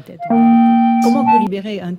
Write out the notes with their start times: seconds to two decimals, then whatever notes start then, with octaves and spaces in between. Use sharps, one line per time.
0.20 F5
0.30 A#3 G5
1.25 A5